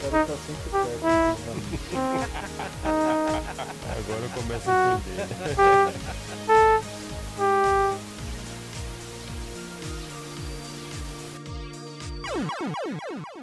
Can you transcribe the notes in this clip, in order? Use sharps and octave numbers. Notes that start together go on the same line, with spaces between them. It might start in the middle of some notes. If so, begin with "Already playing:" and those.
D#4
G4
E4
C4
D#4
F#4
G4
A4
G4